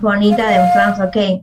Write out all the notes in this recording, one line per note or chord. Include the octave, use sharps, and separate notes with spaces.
G#4
F5
A#4
F5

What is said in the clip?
bonita de mostrarnos, ok,